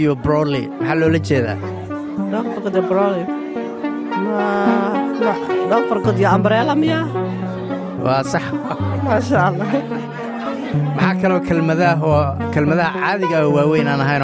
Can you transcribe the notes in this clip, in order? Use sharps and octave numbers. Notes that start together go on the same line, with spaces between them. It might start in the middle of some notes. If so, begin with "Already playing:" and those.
C#4
C#4
E4
G2
D4
F#3
D4
G3
A#3
F#4
F#4
D4
A#3
D4
A#4
F#4
A#3
C#4
A#4
F#4
A#4
A#2
F#3
F#3
A#2
F#3
F#3
C#4
B2
C#4
D4
G2
B3
D3
A#3
A#3
A#3
C#4
D3
F#3
C#4
C#4
D3
F#2
A#3
F#3
F#3
B4
E3
A#3